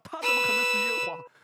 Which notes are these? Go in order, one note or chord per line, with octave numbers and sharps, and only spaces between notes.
B4 E6